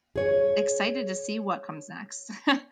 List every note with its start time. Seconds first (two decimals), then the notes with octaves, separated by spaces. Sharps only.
0.16 G#4 C#5